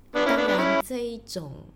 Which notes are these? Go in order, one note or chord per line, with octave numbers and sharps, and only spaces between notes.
B3 D4
C#4 E4
B3 D4
B3 D4
C#4 E4